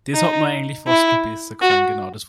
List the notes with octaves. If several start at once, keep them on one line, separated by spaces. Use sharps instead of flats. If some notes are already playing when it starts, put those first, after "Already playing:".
D#4
E4
F#4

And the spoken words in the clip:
Das hat mir eigentlich fast nur besser gefallen, genau. Das